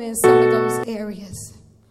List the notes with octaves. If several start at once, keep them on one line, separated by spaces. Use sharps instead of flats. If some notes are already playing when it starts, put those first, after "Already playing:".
B2 F#4 A4